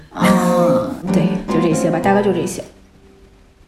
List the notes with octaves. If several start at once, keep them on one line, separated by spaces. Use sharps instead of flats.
F3 A#3 C4 D#4 C5 D#5
E3 F#3 G3 A3 D4
G#3 A#3 B3 C#4 F4 F#4
A3 C4 C#4 F4 F#4
B2 B4 G#5 A5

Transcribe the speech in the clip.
啊，对，就这些吧，大概就这些。